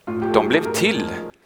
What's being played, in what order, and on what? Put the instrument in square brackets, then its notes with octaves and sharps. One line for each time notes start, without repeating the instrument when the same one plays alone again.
[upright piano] A2 F4
G4
A4
F#3 G#4
A4
A2 A#4
F3 G#3